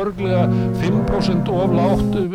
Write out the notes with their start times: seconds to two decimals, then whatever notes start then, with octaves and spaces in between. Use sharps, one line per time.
0.16 A#2 F#3 A#3
0.82 C3 E3 G3 A#3
1.48 B2 G#3 C4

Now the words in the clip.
örglega 5% of lágt